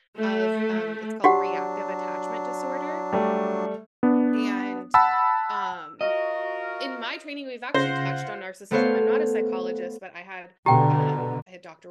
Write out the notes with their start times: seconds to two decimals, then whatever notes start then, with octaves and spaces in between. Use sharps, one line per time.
0.17 A3
1.24 F#3 D4 F#4 G4 F#5
3.13 G3 A3
4.03 B3 D4
4.94 F#5 A5 B5 E6
6.01 F4 F#4 A#4 D#5
7.74 C#3 F4 C5 F#5 A#6
8.71 A3 B3 A4 C5 C#5 F5
10.66 B2 D3 G4 G5 A#5